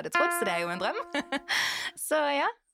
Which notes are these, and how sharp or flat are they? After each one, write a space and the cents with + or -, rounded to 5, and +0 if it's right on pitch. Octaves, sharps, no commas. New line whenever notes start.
F4 -20